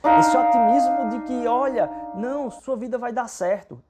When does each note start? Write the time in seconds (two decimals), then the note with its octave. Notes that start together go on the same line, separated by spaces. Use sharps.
0.04 D4 D#4 F5